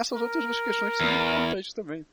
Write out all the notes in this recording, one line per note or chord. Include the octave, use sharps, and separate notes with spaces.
A#4
E2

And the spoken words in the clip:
essas outras duas questões que são muito importantes também.